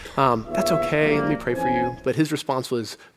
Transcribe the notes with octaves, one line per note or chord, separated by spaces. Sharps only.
D#2 B3 F4 G#4 C#5 E5
F#2 F3 G3 G#3 A#3
F2 E3 C#4 C5 G#5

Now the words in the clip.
um, That's okay, let me pray for you. But his response was,